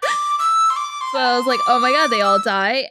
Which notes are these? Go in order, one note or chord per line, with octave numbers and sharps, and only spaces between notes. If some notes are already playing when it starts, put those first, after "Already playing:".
D6
E6
C6
D6
C6
A5
C6
D6
E6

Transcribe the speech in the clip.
So I was like, oh my god, they all die.